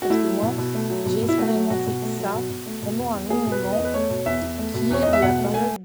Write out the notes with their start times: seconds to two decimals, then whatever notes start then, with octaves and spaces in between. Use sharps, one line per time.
0.02 F#4
0.10 A3 E4
0.26 F#3
0.43 B2
0.58 B2
0.74 A3
0.90 F#3
1.06 B2
1.22 B2
1.29 E4
1.38 A3 F#4
1.54 F#3
1.70 B2 F#4
1.87 B2
2.02 A3
2.18 F#3
2.34 B2
2.50 B2
2.66 A3
2.82 B2
2.98 E2
3.14 E2
3.30 A3 G#4
3.46 B2
3.52 B4
3.63 E2
3.73 D#5
3.78 E2
3.84 B4
3.94 A3 C#5
4.10 B2
4.26 E2 E5
4.42 E2
4.58 A3
4.74 B2
4.90 E2 C#5
5.03 E2 D#5
5.13 E5
5.22 B2 F#5
5.38 A3
5.54 A3 G#5